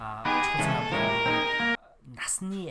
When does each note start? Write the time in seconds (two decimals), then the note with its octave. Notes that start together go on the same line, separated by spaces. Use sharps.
0.25 B3 D#4 G4 G#4 B4
0.59 C#3 E3 G#3 C#4 A4
0.92 F3 G#3 C#4 E4 G4 A#4
1.26 C4 D#4 G#4
1.60 A#3